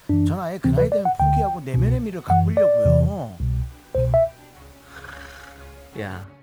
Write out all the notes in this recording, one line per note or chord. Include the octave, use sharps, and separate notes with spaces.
F#2 E3 D4
D2 C3 E3 C4
B4
D5
F#5
D2 D3 G5
C2 B2
F#2 E3 F#5
D5
E2 C3 E3
C2 B2
C2 B2 C5
E5